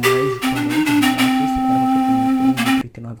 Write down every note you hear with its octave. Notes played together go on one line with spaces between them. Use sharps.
G4
C4
D4
D#4
D4
C4
C4
A#3
C4